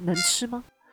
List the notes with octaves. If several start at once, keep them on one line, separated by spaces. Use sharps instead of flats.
F5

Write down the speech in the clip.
能吃吗？”